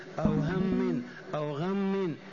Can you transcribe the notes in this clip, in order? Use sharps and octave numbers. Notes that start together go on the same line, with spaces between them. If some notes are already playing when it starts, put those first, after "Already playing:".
G#3
C#4
E3
A3
B3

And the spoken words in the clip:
أو هم أو غم